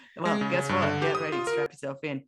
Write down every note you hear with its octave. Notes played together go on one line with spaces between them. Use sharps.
G#3
C#3
C#3
G2
D3
G4
D#6
F4
A#4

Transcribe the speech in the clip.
well, guess what? Get ready, strap yourself in.